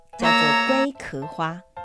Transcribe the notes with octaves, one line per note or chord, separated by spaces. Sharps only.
A#3 C#5 A#5 E6